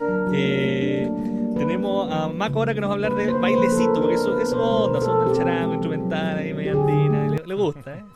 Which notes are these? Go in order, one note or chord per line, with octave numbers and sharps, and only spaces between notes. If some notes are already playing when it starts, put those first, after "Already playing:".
Already playing: D4 A#4
F#3
F#3
A3
A3
D4
A#3
G3
A#3
F3 B4
C#4
C#4
F3
F3
C#3
A3
D4
A#3 B4
A#3
C5
A#3
B4
F3
A4
D4 A#4
D4
A#4
B3
B4
B3
B2 C5
G#3
A#4
B2
A4
B3
C4 G4
F3
G#3
F3
F#3
F#3
C#4
F#3
G4
D3 G#4
D3
A3